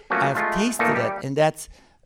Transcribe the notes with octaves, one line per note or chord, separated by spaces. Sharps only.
F3 F#3 A3 A#3 C#4 F#4
G#3 A3 F4
A#2 E3 A3 A#3 D#4 A4
G3 G4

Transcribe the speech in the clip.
I've tasted it, and that's